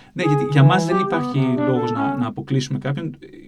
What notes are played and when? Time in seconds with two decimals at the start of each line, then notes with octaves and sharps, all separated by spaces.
0.22 G#4
0.57 E3
0.90 G4
1.07 B3
1.34 C3
1.56 D4
1.75 A4
1.96 C#4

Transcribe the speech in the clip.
Ναι, γιατί για μας δεν υπάρχει λόγος να, να αποκλείσουμε κάποιον.